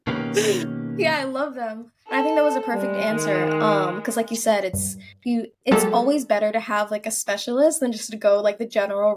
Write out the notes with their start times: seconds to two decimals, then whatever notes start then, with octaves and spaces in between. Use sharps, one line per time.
0.07 B2 D#3 A#3 C#4 G4 B4
2.08 A4
2.73 G3 G#3
3.10 D#3
4.73 G2
5.71 F#3 G#3 A#3 G4 A4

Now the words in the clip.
yeah, I love them. I think that was a perfect answer. Um, because like you said, it's you. It's always better to have like a specialist than just to go like the general